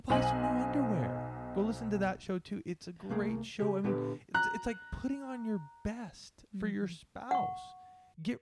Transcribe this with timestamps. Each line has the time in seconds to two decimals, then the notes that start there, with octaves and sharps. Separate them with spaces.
0.10 B1 C5 D#5 G#5 F#7
3.09 C2 A3 A#3 G#4
3.59 C#3 G4
3.84 A#2 D3 B3 G4 B4
4.34 A#5 F#6
7.31 F#5 C#6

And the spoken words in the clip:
buy some new underwear. Go listen to that show too. It's a great show. I mean, it's, it's like putting on your best for your mm-hmm. spouse. Get